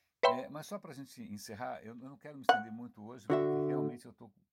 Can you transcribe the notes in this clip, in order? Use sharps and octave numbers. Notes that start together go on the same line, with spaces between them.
B4 C#5 E5 G5 B5 C6
F#5
D3 F#4 E5